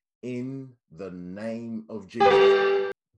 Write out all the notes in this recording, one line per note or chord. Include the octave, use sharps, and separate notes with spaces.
G4
B4
G3